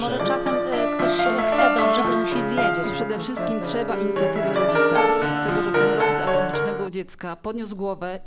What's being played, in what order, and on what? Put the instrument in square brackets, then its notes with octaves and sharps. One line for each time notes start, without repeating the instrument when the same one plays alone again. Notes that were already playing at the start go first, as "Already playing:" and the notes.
Already playing: [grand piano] C#3
F3 D5
F3 D5
D4 E5
F3 E5
F5
A3
E5
D4
F5
A3 E5
F3
C#3
F3 F5
C#3
A3
D4 E5
C#3
G3
E3 C#5
E5
C#3
D5
D4
A#4
A#3 A4
D3
F3
D3 A#4
D3 A4
D3 C#5
D3 A#4